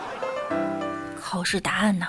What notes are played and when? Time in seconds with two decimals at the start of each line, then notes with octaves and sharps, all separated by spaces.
0.22 C5
0.36 D5
0.50 G2 E3 G3 E5
0.81 D5